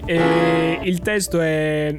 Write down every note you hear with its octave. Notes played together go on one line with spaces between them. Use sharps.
C#3 A#3 C#4 D4 F4 G#4 A4